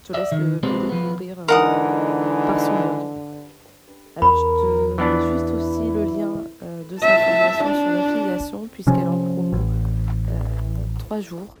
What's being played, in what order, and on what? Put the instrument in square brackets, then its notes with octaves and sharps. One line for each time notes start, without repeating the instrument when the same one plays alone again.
[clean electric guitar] D5 E5
D#3
G#3 B3 C4 G4 C5
F3 B3
[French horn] D3 [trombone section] E3 G#3 D#4 [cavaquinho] A#4 F#5 D#6
[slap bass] E2 [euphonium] A#4 [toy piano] B5
[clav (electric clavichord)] E3 B3 D4 [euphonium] E4
[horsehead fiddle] E5 A5
D4
[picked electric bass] C3 F3 C#4
A1